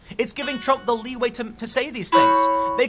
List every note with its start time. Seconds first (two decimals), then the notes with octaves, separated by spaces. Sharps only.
0.42 F#4
2.12 E4 F#4 C#5 G6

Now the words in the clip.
It's giving Trump the leeway to, to say these things. They